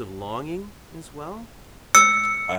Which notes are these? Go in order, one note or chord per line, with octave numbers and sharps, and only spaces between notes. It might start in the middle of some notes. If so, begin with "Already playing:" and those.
E6 C#7